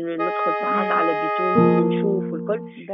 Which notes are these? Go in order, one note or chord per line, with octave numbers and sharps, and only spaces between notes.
G#4 D#5
F3 A#3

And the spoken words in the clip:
ندخل ساعات على بتونسي نشوف والكل.